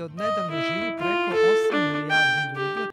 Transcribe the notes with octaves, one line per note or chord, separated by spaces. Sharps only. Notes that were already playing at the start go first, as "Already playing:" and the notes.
D#5
E4
F4
A4
D4
G5
G4